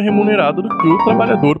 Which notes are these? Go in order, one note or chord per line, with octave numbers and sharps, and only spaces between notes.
C#3 G3 A#3 G5
D6
C#6
B5
A#5
A#2 G3 A#3 G5
G5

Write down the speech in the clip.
remunerado do que o trabalhador